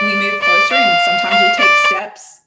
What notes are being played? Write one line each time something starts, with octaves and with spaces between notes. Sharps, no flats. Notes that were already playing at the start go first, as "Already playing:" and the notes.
Already playing: D5
D5
F5
F5
D5